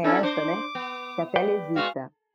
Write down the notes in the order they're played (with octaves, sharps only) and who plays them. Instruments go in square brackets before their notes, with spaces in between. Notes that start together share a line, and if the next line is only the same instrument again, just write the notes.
[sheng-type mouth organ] C#4 E4 A4 [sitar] D4
[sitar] D4 C5 [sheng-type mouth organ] D6
[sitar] B3
[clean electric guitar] B4 D5 G5
[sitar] G#3 B3 F#4 [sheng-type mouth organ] F5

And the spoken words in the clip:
é essa, né? Que até levita.